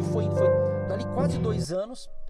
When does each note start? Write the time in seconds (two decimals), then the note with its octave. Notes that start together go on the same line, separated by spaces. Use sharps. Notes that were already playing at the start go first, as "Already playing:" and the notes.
Already playing: G2 D3 F3
0.37 C5
1.17 E2 B2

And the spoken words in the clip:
E foi indo, foi indo. Dali quase dois anos,